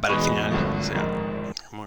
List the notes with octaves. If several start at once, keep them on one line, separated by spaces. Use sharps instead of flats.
E2 B2 G#3 B3 D#4 B5 C#6
G#1 G2 D3 F3 A3
A#1 G#2 D#3